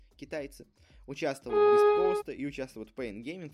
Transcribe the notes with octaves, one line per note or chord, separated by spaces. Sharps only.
G#4